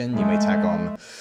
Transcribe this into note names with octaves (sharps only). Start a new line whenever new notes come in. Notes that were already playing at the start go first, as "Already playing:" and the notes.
G#3 A3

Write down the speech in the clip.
you may tag on